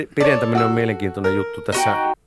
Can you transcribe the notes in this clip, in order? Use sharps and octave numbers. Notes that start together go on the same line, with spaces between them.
A4 C#5 D5
F#4 E6
A#4
D#4 F#4 G5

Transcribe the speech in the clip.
pidentäminen on mielenkiintoinen juttu tässä.